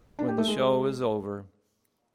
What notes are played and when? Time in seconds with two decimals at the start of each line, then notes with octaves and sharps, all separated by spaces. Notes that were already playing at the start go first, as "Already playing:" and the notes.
0.19 D4
0.28 G4
0.38 A3
0.48 G#3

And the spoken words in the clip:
when the show is over,